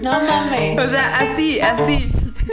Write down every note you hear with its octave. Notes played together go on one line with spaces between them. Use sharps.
D#4
G3
D#3
G5
A4
E4
D3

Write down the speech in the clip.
No mames. O sea, así, así.